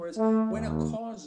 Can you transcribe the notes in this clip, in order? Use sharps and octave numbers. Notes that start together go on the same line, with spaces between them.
A3
D#2